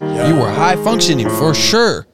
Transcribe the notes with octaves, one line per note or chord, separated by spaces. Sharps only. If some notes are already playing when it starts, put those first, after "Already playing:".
Already playing: D#3 G3 A#3
D#4
G#3
F3
A2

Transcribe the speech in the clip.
Yeah. You were high functioning for sure.